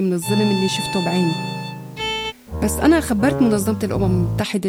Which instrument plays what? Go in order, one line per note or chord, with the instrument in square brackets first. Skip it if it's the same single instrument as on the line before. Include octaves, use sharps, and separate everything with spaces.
[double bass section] B2 G3 G#3 [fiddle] A5
[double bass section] C3 D#3 F#3
[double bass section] A1 [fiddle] A4
[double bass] D#2
C#3
G2
A1